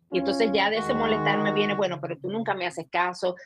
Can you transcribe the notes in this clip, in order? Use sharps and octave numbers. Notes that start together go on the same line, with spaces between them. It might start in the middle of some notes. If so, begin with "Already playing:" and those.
C#4 F4
D#3 G#3 F#4